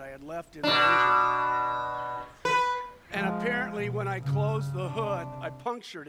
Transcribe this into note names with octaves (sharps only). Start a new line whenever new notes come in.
B2 D4
B4
F3 G#3
B2
G2 C#3
C3 D4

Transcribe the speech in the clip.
I had left in the engine. And apparently, when I closed the hood, I punctured